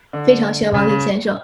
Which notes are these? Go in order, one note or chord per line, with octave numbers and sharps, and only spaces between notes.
D3
C#3
C#3